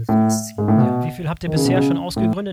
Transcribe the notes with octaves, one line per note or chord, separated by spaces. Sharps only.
A2
G#2
A2
B2
D#3
C#3
B2
C#3
A2